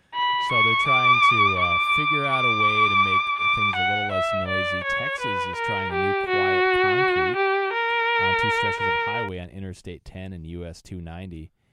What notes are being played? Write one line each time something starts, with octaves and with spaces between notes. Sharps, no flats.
B5
C#6
D6
D6
D6
D6
F#5
E5
D5
C#5
B4
A#4
G4
F#4
G4
A#4
A#4